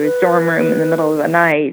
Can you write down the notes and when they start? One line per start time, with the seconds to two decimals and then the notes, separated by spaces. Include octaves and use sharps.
0.03 B4